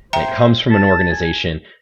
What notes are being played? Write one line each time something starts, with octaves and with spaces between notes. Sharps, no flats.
C5 E5 G5 A#5
A5
G#5